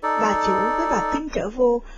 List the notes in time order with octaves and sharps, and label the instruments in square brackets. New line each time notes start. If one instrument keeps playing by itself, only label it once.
[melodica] D#4 A4 D5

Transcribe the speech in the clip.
Bà chủ với bà Kinh trở vô,